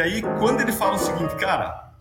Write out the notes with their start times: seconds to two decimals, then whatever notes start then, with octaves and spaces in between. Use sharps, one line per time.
0.23 D#3 F3 F#3 G#3 A3 C4
0.45 A3 G4 A#4
0.83 D#4 C5 D#5 A#5
0.98 D#3 F3 B3 D5
1.20 C#5 D#5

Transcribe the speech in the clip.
aí quando ele fala o seguinte, cara,